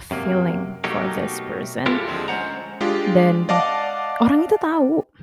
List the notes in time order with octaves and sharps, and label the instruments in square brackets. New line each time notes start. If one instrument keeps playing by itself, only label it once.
[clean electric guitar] F#2 C3 A#3
B2 F#3 A3 A#3 D#4 G4
G#3 E4 F4 G4 A4 A#4
D#2 D3 F3 G3 G#3 C4
G#3 C#4 C5 F#5 A#5
[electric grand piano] G#3 D4 F4 G4
D5 D#5 F5 F#5 A5 D6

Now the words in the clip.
feeling for this person. Dan orang itu tahu